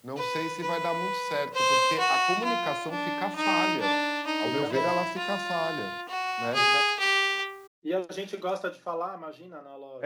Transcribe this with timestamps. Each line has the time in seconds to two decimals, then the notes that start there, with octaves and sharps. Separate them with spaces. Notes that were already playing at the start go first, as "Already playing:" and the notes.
0.17 B4
0.62 B4
1.53 C5
1.99 F#4
2.44 F4
2.90 D4
3.35 D#4
3.81 D4
4.27 D#4
4.72 E4
5.18 F4
6.09 F#4
6.54 G#4
6.99 G4